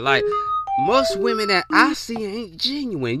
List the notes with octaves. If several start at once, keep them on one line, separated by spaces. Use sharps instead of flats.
G#4
D#6
G5
E5
G4
E6
D#4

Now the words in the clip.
Like most women that I see ain't genuine.